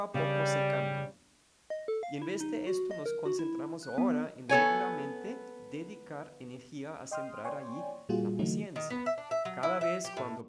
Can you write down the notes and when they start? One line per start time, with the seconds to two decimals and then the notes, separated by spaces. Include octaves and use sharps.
0.14 C#3 G3
1.70 D#5
1.88 A4
2.03 F5
2.22 E4
2.41 D#4
2.67 F#4
2.91 D#5
3.06 A#4
3.26 F#4
3.39 E4
3.83 F#6
3.98 B3
4.49 B3 A4 C#5 G#5
7.11 D#5 G5 C6 D#6 F6
7.44 C#5 D5 G5 G#5 C6 C#6
8.09 A#2 G3 A#3 F4 F#4 G#4
8.39 D3 E3 F#3 A3 D#4
8.76 D#3
8.90 B3
9.06 E5
9.18 D4
9.31 E5
9.45 F#3
9.63 E4
9.81 E5
10.05 G4
10.17 A2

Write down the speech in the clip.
a poco secando. Y en vez de esto nos concentramos ahora en regularmente dedicar energía a sembrar ahí la paciencia. Cada vez cuando